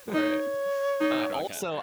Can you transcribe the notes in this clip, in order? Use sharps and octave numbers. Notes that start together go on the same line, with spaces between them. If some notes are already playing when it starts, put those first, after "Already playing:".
D#4 C#5 D#5
D#4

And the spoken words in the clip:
for it. Uh, How do I also,